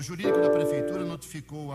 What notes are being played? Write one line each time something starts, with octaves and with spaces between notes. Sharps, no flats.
D4 F4 G4 A4 B4 D5